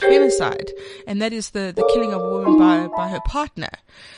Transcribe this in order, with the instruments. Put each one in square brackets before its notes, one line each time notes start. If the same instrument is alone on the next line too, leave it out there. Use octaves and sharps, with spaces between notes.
[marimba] G4 G#4 A#4 C5 C#5 G5
[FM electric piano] A4 A#4 C#5 D5 F5 D6
D#4 F4 D#5 G#5 C6 C#6
E5 A5 B5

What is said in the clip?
femicide, and that is the, the killing of a woman by, by her partner,